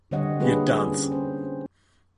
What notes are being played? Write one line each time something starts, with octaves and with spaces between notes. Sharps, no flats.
D3 G3 C4 C#5 D#5 F#5
A#3 D4 F4 G4 G#4 B4
A4
C4 C#4
C5